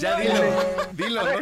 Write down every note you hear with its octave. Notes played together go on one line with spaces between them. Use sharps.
F#3 G#3 C#5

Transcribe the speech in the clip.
ya, No, dilo, sí. dilo, A ver, ¿no?